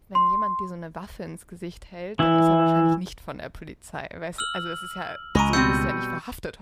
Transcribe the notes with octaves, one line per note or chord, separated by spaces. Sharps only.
C6
E3 E4
E6 F6 F#7
C#2 G#3 A#5 B5 C#6 D#7
B2 G3 C4 E6 G6 C#7